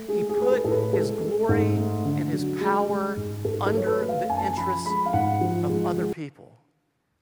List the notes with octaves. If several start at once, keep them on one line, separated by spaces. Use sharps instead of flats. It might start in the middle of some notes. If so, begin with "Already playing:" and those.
Already playing: A3
G#3 G#4
G#4
G#3 B4
A4
A2 A4
B4
G#3 A4
G#3
G#2
A3
D3
F#3
G#3 G#4
G#3
G#2
G#2 A4
A4
F#3 C#5
B4
A3
F5
F#2 G#5
A5
G#5
F3 B5
G#3 B5
F5
G#2 F#5
F3
G#3
G#3